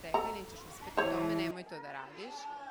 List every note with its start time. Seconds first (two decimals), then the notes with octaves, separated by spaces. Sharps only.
0.14 A4 A#5
0.97 E3 C5 C#5